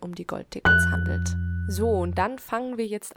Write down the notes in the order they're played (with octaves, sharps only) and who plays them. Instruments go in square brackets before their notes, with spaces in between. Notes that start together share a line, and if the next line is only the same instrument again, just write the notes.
[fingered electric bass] F2 [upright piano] F#6